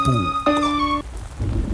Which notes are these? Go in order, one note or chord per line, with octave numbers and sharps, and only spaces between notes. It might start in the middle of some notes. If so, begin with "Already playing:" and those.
Already playing: C#4 D#6
D4 D5 D#6
D6
C#6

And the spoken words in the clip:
puukko?